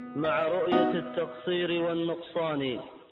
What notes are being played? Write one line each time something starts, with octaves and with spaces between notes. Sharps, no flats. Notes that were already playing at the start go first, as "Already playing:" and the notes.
Already playing: B3
D#5
B3 D#4 F#4